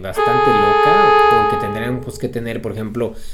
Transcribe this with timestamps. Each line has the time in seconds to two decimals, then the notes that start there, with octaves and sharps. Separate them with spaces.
0.15 G#4 A4